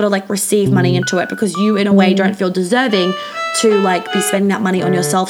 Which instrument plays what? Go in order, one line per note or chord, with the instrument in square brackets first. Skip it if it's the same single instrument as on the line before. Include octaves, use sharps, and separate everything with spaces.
[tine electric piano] C3
F#6
D6
G3
[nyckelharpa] D5
E5
A4
G#4 F#5
[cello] D3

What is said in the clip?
to like receive money into it because you in a way don't feel deserving to like be spending that money on yourself.